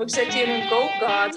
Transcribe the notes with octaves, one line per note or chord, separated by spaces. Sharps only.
D#4
F#4
G4
G4
D#4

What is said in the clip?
ik zet je in een go-kart